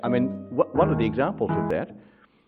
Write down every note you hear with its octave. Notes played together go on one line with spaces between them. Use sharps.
G2 G3 D#5
D#2 D#3 G#3
E3 G#3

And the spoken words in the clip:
I mean, one of the examples of that,